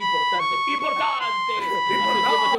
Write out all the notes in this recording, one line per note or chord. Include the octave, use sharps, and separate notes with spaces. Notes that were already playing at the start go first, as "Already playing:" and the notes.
Already playing: B5
C#6
C#6
C6
B5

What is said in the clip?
importante. ¡Importante! Hace ¡Importante! tiempo estoy